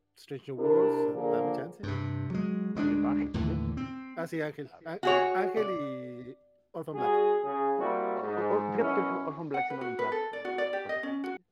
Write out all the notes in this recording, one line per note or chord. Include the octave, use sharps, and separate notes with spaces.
C3 D4 E4 A#4
A#2 D3 F3 A#3 G#4
G2 C3
F#3 G#3
D2 G#3 A3 D4
D#2 A2 D3 E3
C4
F#4 G#4 C#5
D5
G3 F#4 G#4
C#3 G#4
G3 A#3 C4 E4 F#4
G#2
F#2 B2 C#4 E4
F#5
B4
F#4
B4
A4
D5
F#4
D5
G4
D#5
C#4
F#4